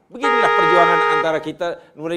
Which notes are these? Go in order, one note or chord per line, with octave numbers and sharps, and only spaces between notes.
G#4 A#4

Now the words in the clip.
Beginilah perjuangan antara kita,